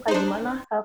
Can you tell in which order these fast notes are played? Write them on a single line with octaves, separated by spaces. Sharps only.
D#4 C5 D4